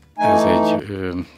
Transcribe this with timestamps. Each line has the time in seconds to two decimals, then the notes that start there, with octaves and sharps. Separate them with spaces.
0.18 E3 A3 D#4 G#5